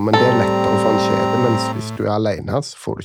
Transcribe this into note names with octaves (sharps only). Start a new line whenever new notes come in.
A2 G3 C4 A4 A#5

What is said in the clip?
Men det er lettere for en kjede, mens hvis du er alene, så får du